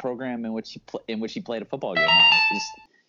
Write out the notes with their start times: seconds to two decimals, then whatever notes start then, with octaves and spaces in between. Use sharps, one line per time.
1.97 E5
2.08 A#5
2.20 A#5
2.32 A5